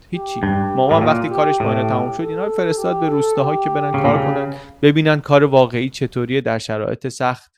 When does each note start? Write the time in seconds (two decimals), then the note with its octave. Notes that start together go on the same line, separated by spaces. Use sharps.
0.14 G4
0.43 G2 G4
0.91 A2
1.01 A#2 F4
1.31 G4
1.60 A2 G4
2.18 A4
2.77 G4
3.06 A4
3.36 G4
3.94 C#3
4.05 A#2
4.14 C#3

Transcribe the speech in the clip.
هیچی. مامان وقتی کارش با اینا تمام شد اینا رو فرستاد به روستاها که برن کار کنن ببینن کار واقعی چطوریه در شرایط سخت.